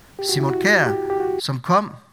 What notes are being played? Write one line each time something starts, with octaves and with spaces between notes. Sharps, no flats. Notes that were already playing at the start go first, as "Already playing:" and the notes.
G4
F#4
E4
F#4
G4
G4
F#4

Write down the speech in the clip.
Simon Kær, som kom